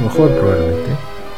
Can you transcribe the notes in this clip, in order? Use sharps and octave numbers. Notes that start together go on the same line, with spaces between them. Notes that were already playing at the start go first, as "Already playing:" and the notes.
Already playing: B3
E4 B4
C#5
G#4 B4
B3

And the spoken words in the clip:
mejor probablemente,